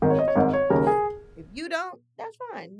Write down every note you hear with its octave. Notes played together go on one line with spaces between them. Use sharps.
G#1 G#2 D#3
C#5
D#5
C#5
G#1 G#2 D#3
C#5
D#2 C#3 A#4
G#4